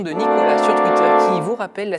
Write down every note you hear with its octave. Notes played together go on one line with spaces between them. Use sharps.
A3 A#3 C4 D4 F#4 A4